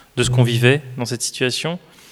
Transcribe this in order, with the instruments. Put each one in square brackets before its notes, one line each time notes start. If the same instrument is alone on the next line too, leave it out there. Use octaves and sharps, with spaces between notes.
[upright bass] B2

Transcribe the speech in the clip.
de ce qu'on vivait dans cette situation.